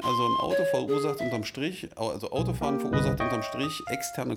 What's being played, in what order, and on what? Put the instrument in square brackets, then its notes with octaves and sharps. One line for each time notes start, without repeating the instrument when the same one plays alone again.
[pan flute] C6
C#5
G#4
E5
[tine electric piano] B1 G#4
A#3 G4
G1 C2 B4 D#5
C#5 D#5 E5 G5 C#6
D#6
F5